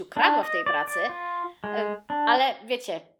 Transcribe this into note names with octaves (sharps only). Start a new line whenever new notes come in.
D4
D#5
D5
D5
F4
G#3
D4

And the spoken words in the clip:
ukradła w tej pracy. E, Ale wiecie,